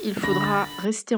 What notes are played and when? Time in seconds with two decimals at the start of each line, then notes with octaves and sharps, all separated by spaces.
0.23 D3 B5 A#6
0.44 A6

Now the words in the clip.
il faudra rester